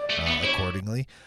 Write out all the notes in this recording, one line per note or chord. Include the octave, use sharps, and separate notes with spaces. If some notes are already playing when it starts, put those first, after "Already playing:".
Already playing: D5
A3
B3
E4 C#5